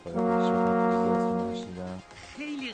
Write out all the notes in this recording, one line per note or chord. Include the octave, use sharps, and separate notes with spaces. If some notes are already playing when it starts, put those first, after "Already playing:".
F#3 A#3